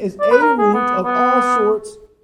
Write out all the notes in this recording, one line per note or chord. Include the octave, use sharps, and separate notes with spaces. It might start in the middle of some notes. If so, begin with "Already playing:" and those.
D5
B4
A#4
G#4
B3
B3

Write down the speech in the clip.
is a root of all sorts